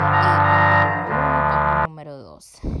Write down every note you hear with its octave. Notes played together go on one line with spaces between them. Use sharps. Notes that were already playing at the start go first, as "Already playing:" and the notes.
Already playing: G2 D3 F3
A#5
A#5
D2 D3 F3